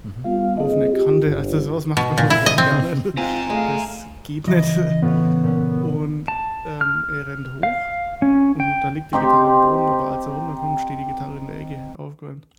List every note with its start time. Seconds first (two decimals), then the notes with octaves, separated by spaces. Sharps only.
0.25 G3 B3 F4 F5
0.57 G1 A#3 C4 G#4 D#5
0.93 F4 G4
1.25 G1
1.97 B2
2.18 A#2
2.30 E4
2.46 D#5
2.58 C4
3.17 G#2 C4 F4 G#5 A#5
3.49 G#3 A3 G#4 D5 F5
4.48 C#3 E3 D#5
5.02 A2 B3 F4 C#5
5.44 A#2 C#4 F#5
6.28 A5
6.81 F6
7.63 F5
8.22 C#4
8.60 G5
9.13 C4 D#4 G4 C5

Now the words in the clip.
mhm. auf eine Kante. Also sowas macht man schon mal gleich gar nicht. Das geht nicht. Und ähm, er rennt hoch und da liegt die Gitarre am Boden, aber als er runterkommt, steht die Gitarre in der Ecke aufgeräumt.